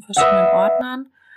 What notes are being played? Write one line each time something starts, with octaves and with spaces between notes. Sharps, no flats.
B4 D#5 E5 F#5